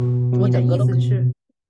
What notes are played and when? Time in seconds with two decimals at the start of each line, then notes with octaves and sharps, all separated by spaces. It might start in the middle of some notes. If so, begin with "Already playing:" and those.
Already playing: B2
0.33 B2
0.75 C3